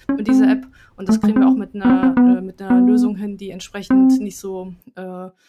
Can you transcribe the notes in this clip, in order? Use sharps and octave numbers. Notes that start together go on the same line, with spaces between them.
C#4
C4
A3
G#3
C4
B3
C4
C4
B3
B3
C4